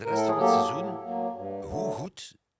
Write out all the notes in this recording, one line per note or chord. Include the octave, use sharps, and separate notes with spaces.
A2 A#4
A4
G#4
F#3 A#3 G4 A4
A2
F#3 A#3
G2
D3 F#3 A3